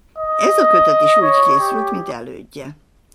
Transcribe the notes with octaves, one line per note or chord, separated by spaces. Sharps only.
D#5
C#5
G4